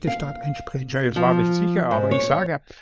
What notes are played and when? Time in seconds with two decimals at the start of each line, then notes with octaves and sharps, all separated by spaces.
0.07 F5
1.16 F3
1.91 G#2
2.11 C#5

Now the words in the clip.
der Staat einspringt. Ja, jetzt war nicht sicher, aber ich sage,